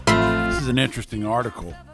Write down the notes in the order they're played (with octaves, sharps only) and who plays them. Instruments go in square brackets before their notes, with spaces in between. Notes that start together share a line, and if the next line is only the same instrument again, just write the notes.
[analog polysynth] A1 [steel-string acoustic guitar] F2 A3 [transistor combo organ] F4 [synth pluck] E5 B5 C6